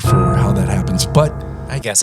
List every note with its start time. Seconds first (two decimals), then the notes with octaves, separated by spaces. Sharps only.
0.03 F#1 C2 F3 D#6